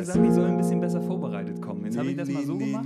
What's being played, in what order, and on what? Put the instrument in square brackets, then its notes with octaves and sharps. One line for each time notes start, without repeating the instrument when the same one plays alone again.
[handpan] F3 A#3 F4 G#4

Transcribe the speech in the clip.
gesagt, ich soll ein bisschen besser vorbereitet kommen. Jetzt nee, habe ich das nee, mal so nee, gemacht.